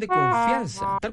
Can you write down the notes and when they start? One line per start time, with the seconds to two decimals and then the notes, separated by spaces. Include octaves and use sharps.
0.10 F#4
0.33 A#3
0.76 G3